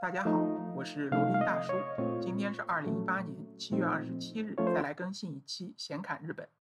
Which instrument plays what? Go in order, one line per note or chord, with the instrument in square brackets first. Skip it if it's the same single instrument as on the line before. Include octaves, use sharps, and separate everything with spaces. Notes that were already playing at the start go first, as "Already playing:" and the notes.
Already playing: [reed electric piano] F5
F3 A3 D#4
C3 F3 A3 D#4 F5
F5
D#5
C#5
A#2 A3 C4 F4 C#5
A#2 F#3 A3 C#4
A#2 F3 A3 C4 D#4
F3 A3 C#4 F4 C#5
C5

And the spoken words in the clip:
大家好，我是罗宾大叔。今天是二零一八年七月二十七日，再来更新一期闲侃日本。